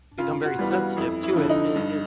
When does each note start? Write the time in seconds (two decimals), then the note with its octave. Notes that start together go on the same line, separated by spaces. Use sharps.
0.18 C#3 F4
0.45 F#4
0.58 E3 G3 B3
0.71 F#4
0.97 F2 E4
1.23 E4
1.36 D3 F3
1.50 D#4
1.76 G2